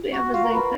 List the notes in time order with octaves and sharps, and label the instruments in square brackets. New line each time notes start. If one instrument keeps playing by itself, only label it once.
[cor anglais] F#4
F4
A#4
B4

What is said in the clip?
באב הזה הייתה